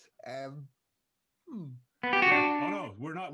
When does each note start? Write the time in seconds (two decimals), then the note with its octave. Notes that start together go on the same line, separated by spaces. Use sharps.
2.03 B3
2.13 G4
2.22 F#4
2.32 D4